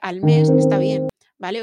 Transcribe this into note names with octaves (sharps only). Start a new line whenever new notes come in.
D#3
C4